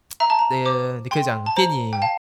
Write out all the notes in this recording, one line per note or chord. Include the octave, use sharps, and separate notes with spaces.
E5 A#5
A5
A#5
C5 D6
G5 C6
A5
C5 A#5
G5
F5 A5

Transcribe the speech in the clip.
呃，你可以讲电影